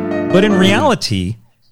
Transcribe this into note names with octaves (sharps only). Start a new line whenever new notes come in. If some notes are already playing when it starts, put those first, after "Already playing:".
Already playing: G2 F3 A3
D#5
D#5
G2 F3 A3 D5